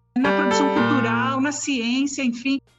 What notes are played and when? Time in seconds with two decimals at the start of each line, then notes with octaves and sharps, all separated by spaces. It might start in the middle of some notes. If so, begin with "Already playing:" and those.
0.25 G3
0.51 A4
0.76 A#2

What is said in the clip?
na produção cultural, na ciência, enfim,